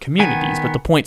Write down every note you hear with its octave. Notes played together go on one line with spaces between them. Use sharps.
D#3 B3 G#5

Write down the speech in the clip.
communities. But the point